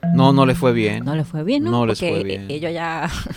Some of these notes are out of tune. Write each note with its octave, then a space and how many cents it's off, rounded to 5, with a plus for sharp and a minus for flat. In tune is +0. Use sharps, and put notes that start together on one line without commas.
F3 -40